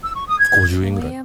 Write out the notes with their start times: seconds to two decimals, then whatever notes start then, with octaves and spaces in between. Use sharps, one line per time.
0.03 E6
0.15 C#6
0.26 D#6
0.38 G#6